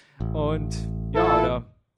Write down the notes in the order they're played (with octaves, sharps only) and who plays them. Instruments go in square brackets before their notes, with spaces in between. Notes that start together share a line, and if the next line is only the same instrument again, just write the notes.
[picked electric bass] A1
[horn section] E4 F4 A4